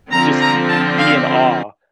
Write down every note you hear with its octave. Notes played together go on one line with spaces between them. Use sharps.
D3 F3 C4 A#5
A#5
A5
F5